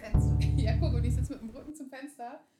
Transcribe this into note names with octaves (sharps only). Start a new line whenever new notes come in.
C#2 G#2 B2 D3